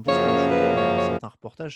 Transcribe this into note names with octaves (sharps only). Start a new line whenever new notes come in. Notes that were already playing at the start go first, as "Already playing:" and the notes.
F#2 C#3 F3 A#3 C#5
C#5
B4
C#5
C#5